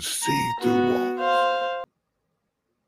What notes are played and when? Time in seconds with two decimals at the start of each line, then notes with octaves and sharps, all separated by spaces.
0.23 A#5
0.61 B3 F#4
1.19 C5 F5